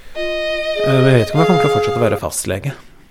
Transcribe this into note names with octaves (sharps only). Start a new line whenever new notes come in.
F4 D#5
G#4
G#4 F5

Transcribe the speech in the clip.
Eh, jeg vet ikke om jeg kommer til å fortsette å være fastlege.